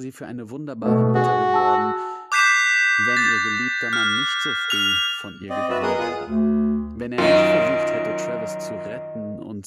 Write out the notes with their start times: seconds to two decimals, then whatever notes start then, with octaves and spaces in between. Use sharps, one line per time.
0.82 B2 A3
1.15 F#4 G#4
1.53 G#5 A5 E6
2.32 D6 F#6 G6 B6 C7 E7
3.17 G6 A6
3.93 F6
4.70 F6 F7
5.50 C4 D5 D#5
5.70 F#4 B4 D5 E5
5.82 B3 G#4 A#4 D#5 F#5 D#6
5.99 F4 G#4 F#5 D#6
6.23 D2
7.18 F#2 D#3 F4